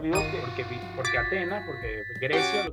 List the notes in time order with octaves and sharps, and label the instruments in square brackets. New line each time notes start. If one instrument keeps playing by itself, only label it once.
[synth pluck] D#3 D#7 [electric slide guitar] F4 F#4
[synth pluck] D6 [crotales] G#6 A6 B6
[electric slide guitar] C#4 [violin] F#4 D6 [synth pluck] G4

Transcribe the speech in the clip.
que digo que porque, porque Atenas, porque Grecia, lo